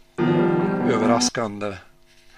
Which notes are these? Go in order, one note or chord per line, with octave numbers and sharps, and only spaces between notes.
B2 D#3 F3
G3
G3
B2
B2